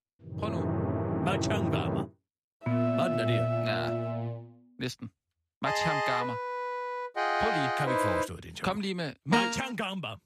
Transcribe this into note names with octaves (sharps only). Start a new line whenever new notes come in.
F#2 A2 C3 D#3 E3
A#2 B3 E5
G#4 D#5 A5 C6
B4
F4 G#4 D#5 F#5 G5
D#4 E4 B4 C5
A#3 A#5 F6